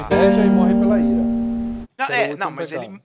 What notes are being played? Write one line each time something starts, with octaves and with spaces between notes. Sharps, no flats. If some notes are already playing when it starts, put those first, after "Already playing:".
G3 A#3